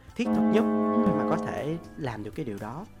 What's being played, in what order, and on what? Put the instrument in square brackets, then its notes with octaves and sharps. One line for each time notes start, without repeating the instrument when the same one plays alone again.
[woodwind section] G#2 A3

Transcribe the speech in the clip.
thiết thực nhất ừ. để mà có thể làm được cái điều đó